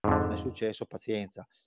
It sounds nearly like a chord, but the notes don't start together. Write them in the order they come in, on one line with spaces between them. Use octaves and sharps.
G#2 F2 D3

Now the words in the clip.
Non è successo, pazienza.